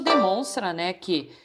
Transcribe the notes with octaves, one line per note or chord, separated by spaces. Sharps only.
G3 D5